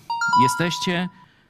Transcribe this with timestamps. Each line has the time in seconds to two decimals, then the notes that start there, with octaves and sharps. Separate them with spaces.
0.10 A#5
0.21 F6
0.33 B5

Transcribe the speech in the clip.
jesteście